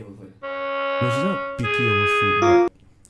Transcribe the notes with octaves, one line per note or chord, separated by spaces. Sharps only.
C#4
G#4
A#3 F4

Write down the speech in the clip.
about food. no she's not picky over food but